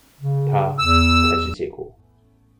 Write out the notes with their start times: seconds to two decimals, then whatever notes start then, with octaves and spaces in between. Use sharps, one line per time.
0.21 C#3
0.79 E2 E6